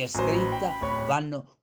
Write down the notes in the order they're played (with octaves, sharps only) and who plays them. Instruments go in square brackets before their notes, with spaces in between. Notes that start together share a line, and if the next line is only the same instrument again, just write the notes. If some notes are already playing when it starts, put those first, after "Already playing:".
[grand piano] A1 F#3 C5 [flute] G#5
[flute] B5
[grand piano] G5
D1 C#5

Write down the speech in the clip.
è scritta vanno